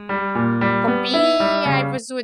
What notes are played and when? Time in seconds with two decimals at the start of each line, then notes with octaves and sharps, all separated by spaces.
0.09 G3
0.35 A#2
0.61 G3
0.88 B3
1.14 E4
1.40 G3
1.66 C#3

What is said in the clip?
copiii, ai văzut,